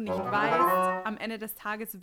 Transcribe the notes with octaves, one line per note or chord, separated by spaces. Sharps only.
F#2 F#3
G2 G3
B2 B3
C#3 C#4
D3 D4
E3 E4
F3 F4
F#3 F#4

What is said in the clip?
nicht weißt, am Ende des Tages,